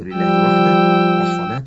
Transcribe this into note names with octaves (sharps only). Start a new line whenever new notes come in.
F3 G3 G5 E6